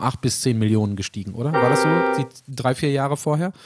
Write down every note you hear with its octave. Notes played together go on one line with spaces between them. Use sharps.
B2 C4 G4 A#4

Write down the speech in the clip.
8 bis 10 Millionen gestiegen, oder? War das so, die drei, vier Jahre vorher?